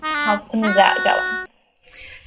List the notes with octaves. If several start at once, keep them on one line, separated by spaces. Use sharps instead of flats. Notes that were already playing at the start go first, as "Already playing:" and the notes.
D#4
D4
D#4
F#4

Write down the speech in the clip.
helps to move that going.